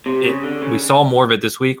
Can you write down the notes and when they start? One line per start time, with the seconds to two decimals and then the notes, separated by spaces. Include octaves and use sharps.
0.06 C3
0.25 C#3
0.43 D3
0.62 C#3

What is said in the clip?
it we saw more of it this week.